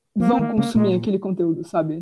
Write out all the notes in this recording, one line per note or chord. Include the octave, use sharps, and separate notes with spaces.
F3 A#3
C4
D#3 A#3
C#3 A#3
A#2 G#3